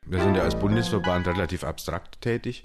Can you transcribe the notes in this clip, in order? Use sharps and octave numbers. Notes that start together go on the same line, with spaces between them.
E4 F4 G4 D#5 A5
A1 E3 G3 A3 D#5
F3 B3 G#6
G#5 B5 F#6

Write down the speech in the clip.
Wir sind ja als Bundesverband relativ abstrakt tätig.